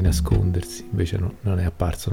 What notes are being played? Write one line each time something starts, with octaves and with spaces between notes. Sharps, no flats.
D2 F3
B3 F4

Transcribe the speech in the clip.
nascondersi, invece no, non è apparso